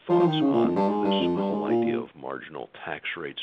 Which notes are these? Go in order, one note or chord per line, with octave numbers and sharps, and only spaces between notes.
F3
F3
D#3
C#3
A#2
F2
G2
G#2
G2
F2
G2
G#2
A#2
A#2